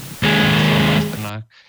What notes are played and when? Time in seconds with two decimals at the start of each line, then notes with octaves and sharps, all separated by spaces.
0.23 D#2 G#3